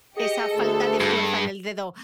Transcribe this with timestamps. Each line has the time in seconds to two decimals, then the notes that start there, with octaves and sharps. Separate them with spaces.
0.17 G4 G#4 D#5 C#7
0.52 D2 A4
1.00 G2